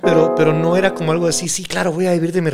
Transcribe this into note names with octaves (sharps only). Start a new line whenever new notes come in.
F#3 B3 E4 G#4 C5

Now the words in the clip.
Pero, pero no era como algo de, sí, sí, claro, voy a vivir de mis